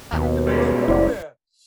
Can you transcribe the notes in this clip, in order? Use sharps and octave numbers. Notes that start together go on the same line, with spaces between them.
D#2 B2
G3 G#3 C#4
F#1 E4 C5 D5